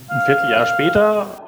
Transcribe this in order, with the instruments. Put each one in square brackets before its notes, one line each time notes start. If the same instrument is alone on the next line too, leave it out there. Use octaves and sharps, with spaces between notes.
[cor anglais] F5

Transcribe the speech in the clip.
ein Vierteljahr später